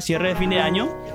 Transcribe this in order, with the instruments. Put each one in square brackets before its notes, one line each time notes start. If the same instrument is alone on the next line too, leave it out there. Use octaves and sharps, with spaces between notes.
[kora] A3
B2
G#3
D#3
F#3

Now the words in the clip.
cierre de fin de año.